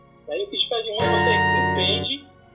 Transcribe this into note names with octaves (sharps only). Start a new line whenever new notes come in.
F#2 D3 F4 A#5